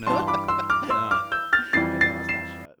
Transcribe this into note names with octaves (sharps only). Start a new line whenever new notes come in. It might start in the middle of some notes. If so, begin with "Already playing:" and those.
G2 E3 G3 A5 C6
B5 D6
C6 E6
D6 F6
C6 E6
D6 F6
E6 G6
F6 A6
F2 E3 G3 A6 C7
A6 C7
C7 E7